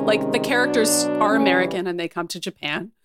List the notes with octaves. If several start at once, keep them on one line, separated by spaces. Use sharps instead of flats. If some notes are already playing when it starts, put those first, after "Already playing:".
Already playing: C3 D#3 G#3 C#4
B2 F#3 D4
C#3 E3 G3 C#4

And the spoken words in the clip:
Like the characters are American and they come to Japan.